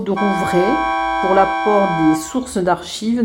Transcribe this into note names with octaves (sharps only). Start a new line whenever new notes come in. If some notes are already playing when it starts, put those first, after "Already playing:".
E4 G5 C#6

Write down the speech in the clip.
de Rouvray pour l'apport des sources d'archives